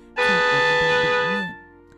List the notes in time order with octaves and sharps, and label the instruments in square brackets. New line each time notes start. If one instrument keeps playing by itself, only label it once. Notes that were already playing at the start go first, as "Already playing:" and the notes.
[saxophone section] G#4 B4 [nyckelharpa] A5